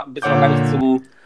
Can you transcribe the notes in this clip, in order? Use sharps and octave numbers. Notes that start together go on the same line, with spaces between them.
A#2 D3 C#5 F#5 D6 G6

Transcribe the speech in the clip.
bist noch gar nicht zum